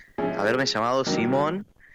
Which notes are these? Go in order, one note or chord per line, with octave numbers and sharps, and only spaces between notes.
F3 G#3 C#4 E4 G#4
G2 D#3 F#3 A#3